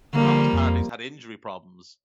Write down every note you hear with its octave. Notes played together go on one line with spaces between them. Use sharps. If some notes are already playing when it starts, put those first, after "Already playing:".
D3 F3 G3 A#3
F2